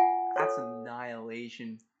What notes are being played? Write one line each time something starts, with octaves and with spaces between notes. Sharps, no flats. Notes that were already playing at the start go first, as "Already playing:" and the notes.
Already playing: F4 F#5 G#5
A4 C#5